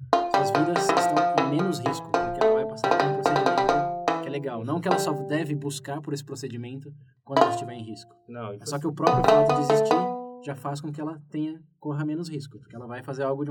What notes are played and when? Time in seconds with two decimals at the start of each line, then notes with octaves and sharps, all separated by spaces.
0.13 F4
0.34 G3
0.55 F3
0.76 G3
0.89 E3
0.97 F3
1.17 F3
1.38 E3
1.59 F3
1.86 E3
2.14 F3
2.41 A3
2.84 G3
2.91 F3
3.00 G3
3.26 F3
3.36 G3
3.46 F3
3.58 G3
3.69 F3
4.08 E3
4.91 G3
7.37 E4
7.41 F4
9.07 B3
9.24 G3
9.28 A3
9.49 B3
9.70 A3
9.91 B3